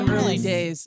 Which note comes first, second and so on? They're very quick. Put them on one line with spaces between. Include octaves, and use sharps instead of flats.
A#2 F3 A3 A#3